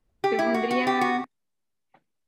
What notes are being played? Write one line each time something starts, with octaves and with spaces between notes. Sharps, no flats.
G4
E4
F#4
F#4
G4
F#4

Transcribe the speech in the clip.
le pondría